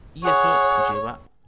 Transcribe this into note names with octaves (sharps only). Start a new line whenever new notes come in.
G#4 C#5 F#5